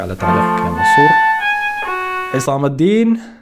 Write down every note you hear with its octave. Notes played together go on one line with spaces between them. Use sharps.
F3 A3
F#5 A5
G#5
F#4